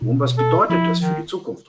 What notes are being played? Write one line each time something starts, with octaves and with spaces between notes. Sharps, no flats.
B2
A4
F3 E4
D#3